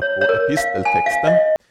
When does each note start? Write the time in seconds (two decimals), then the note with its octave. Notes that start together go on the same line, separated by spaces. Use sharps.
0.02 C#5
0.21 C#5
0.29 A#4
0.57 F5
0.85 G#5
1.06 F5
1.27 D#5